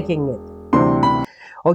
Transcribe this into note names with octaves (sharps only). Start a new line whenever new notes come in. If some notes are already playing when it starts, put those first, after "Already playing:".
Already playing: E1
D2 C3 E3 G3 C4 C6
B5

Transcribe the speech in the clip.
γεννιέται. Ο